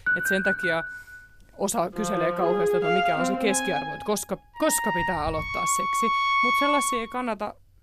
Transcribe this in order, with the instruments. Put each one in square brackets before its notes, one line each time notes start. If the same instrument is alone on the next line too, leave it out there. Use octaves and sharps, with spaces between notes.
[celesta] F#6
G6
F#6
F#6
[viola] F3
G#4
F5
C4
G#5
[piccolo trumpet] A#5
C#6